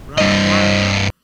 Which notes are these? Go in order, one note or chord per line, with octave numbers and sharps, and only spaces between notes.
G2 D#5